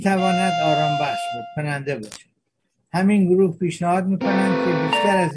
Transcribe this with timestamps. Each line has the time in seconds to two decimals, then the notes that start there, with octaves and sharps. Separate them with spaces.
0.19 F5
4.21 A3 C4 F4 G4 A#4 B4
4.93 D5 A#5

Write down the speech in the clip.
تواند آرام بخش کننده باشد. همین گروه پیشنهاد می‌کنند که بیشتر از